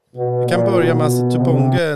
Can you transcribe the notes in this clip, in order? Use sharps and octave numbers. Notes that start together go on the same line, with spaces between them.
B2
A#2
B2
C3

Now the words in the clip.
vi kan börja med alltså Tubonge.